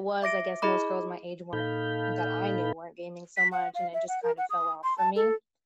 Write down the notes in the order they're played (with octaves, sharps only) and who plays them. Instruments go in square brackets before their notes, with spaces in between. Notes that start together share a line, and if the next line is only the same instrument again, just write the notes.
[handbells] E5 D6 A#6 D7
E4 G#4 D#5 B5 D6
[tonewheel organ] A#2 D#4 A4 F5 B5 G6
[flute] B6
F#5
F5
E5
F#5
A#4
F#5
D#6
C6
A5
A4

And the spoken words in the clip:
was. I guess most girls my age weren't, that I knew weren't gaming so much, and it just kind of fell off for me.